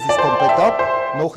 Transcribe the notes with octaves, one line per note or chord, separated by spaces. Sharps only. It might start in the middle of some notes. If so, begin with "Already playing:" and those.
Already playing: A5
D5
C5
G5
E5
C5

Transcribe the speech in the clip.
sie es komplett ab, noch